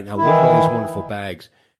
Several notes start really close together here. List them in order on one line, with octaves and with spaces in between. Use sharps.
E4 D#3 E3